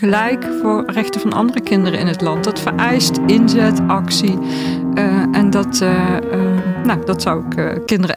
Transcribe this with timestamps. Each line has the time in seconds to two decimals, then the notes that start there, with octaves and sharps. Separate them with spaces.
0.08 F#3
0.25 B3
0.43 E4
0.61 B3
0.78 B3
0.96 G4
1.14 E4
1.31 F#3
1.49 E4
1.66 G4
1.84 F#3
2.01 F#3
2.19 G4
2.36 F#3
2.54 D#3
2.71 F2
2.89 D#3
3.06 C3
3.23 F2
3.42 C3
3.59 F2
3.77 F2
3.94 F2
4.11 D#3
4.29 C3
4.47 D#3
4.64 F2
4.82 C3
4.99 F2
5.17 C3
5.34 E2
5.52 B2
5.70 B2
5.87 E2
6.05 A#3
6.22 A#3
6.40 F#3
6.58 F#3
6.75 E2
6.92 A#3
7.10 E2
7.28 B2
7.45 E2
7.63 A#3